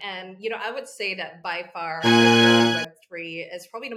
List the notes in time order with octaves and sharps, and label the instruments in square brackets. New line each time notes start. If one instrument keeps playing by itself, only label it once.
[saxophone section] A#2 [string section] G#5 F#6 G#6